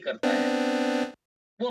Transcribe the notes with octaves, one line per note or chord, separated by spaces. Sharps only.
B3 C4 D4